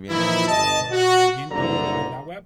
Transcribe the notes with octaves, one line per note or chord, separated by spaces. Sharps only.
A#2 E3 F3 D#4 E4
G1 D#5 A5
F#4
F#1 C2 D3 A#5